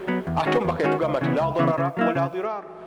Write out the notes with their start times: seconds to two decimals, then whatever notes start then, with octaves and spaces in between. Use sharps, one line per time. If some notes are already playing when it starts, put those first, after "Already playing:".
0.08 F#3 B3
0.27 E2
0.46 D#3 G#3 C#4 F#4
0.64 E2
0.84 D#3 G#3 C#4 F#4
1.02 C#2
1.21 C#3 E3 B3
1.40 C#2
1.59 C#3 E3 B3
1.78 C#3
1.97 F#3 A#3 E4
2.15 C#3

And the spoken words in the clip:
Ate omubaka yatugamba nti la darara wala dirar.